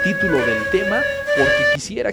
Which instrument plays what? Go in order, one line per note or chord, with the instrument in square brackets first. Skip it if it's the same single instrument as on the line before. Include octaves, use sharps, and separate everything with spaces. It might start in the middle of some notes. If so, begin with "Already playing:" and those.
Already playing: [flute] C#5
B4
D5
C#5
C#5
C#5
D5
C#5
D5
C#5
D5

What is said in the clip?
título del tema porque quisiera